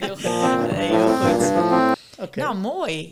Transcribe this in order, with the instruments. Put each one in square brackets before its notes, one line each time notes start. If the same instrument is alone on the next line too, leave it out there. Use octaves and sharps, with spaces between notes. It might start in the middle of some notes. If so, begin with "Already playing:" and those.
[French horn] A#2 [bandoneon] F3
[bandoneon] C4
G2
G2
[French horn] A2 [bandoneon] F3
[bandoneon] C4
[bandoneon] G2 [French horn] A#2
[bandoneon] G2
[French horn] A2 [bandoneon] F3
[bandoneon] C4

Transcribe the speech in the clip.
heel goed. Nee, heel goed. Nou, mooi.